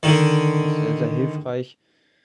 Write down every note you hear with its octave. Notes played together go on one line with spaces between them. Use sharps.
D3 D#3